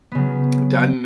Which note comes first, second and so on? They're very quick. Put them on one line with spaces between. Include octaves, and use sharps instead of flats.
B3 C#3 F#3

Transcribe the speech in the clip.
dann